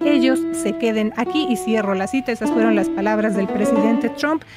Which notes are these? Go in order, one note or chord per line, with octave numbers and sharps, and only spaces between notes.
E4
F#4
D4
E4
A3
B3
C#4
D4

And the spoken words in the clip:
ellos se queden aquí y cierro la cita. Esas fueron las palabras del presidente Trump.